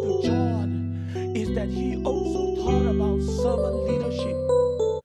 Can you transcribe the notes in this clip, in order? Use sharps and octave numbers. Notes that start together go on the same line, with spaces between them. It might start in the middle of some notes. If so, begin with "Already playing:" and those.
Already playing: F#2 D3 G4 A4 B4 C5
F#4
G2 E3 B3 E4
F#4
C2 C3 G3 B3
F#4
E4
G4
F#4
E4
F#4
F#4
D2 D3 G3 B3 G4
A4
B4
C5
D5
C5
E2 D3 F#3 B3 B4
D5
C5
B4
A4